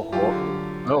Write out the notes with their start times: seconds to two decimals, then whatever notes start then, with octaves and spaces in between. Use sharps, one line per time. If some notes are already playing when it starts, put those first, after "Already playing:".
0.12 F#3 F4 G4
0.30 D3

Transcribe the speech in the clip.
rock. Oh, Não